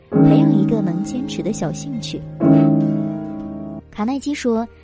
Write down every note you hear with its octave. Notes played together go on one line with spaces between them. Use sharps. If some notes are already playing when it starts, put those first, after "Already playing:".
D#3 G#3 C#4 G#4
D#3 G#3 C#4 E4